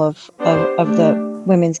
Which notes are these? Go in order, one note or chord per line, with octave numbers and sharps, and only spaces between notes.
B3 D4 G4 C5
A3 D4 G4